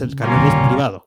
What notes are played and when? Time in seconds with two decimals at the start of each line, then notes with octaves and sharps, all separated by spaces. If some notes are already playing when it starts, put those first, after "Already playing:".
Already playing: C#3
0.22 G3 A#3 C#4 F4
0.36 D#3
0.47 C#3
0.58 C3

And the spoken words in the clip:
el canal es privado.